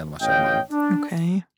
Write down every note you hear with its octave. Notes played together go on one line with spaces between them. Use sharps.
A1 C#5 D#5 F5 G5
D4